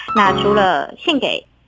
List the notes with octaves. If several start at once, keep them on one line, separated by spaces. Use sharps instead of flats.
E6
D#6
C#2 C#3 F#3 C#6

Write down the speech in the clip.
那除了献给